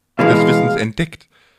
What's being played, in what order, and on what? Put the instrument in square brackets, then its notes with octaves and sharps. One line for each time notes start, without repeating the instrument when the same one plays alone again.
[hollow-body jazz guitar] B2 E3 G#3 [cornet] F5